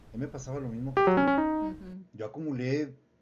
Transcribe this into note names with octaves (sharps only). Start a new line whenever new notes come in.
G4
F#3
C#4
C#4
D#4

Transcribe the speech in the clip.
A mí me pasaba lo mismo que a ti. Yo acumulé